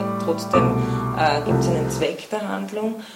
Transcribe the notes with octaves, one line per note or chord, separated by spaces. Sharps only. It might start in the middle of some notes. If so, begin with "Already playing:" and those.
Already playing: A2 G3 D6
C2 B2 A3 D6
C2 C3 F3 A3